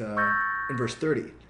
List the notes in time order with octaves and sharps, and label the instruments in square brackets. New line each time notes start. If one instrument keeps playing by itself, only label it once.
[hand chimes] C#6 E6 F#6 G6 A6 A#6